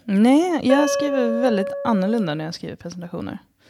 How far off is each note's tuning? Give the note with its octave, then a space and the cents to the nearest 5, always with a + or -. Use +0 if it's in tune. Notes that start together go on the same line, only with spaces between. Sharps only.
C#5 +25